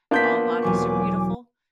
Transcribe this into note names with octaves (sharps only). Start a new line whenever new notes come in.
A#3 B3 D4 F4 G6 B6
E1 F#3 G#5 C#6 D6